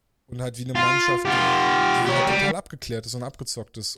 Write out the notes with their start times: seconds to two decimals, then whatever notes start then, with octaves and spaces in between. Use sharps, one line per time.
0.75 F4
1.25 F4 G4
2.06 G4 C#5
2.28 G3